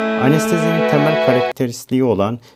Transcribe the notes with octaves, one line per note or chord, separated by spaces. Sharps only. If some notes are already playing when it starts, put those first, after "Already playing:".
Already playing: A3 C#4 E4 G#4 D#5
F#4 B4 E5 G#5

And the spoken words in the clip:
Anestezinin temel karakteristiği olan